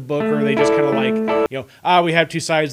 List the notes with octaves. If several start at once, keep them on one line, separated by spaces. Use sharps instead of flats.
A3
E4 A4 D5
A3
E4 A4 D5